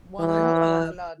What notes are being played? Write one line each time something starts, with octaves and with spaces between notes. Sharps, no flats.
E3